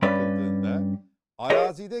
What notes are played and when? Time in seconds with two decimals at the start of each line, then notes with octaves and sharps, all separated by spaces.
0.03 G2 C#4 B4 D5 B5
1.50 F4 G4 G#4 A#4 C#5 D#5